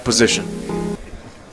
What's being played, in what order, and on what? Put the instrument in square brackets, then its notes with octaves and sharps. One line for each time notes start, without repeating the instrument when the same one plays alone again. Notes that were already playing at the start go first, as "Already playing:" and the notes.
[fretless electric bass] A#3 C#4
[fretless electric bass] F3 [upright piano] G#3
[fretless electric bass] A#3 C#4
[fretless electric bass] F3 [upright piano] G#3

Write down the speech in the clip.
position.